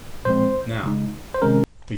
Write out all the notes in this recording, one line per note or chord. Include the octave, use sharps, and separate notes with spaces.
A#2 F3 G#3 C4 C5
C#3 G#3 D#4
C5
C3 D#3 G#3 C#4 A#4